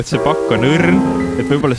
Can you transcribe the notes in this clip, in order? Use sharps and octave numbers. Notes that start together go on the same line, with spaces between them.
E4 G4 A#4 C#5
F#3
F2 G#2 C4
D2 D#3 G#3
G#4 A4
B6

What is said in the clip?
et see pakk on õrn, et võib-olla